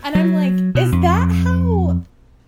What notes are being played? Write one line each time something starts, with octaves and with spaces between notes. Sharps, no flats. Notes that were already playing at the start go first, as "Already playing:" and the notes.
F#3
B2
F2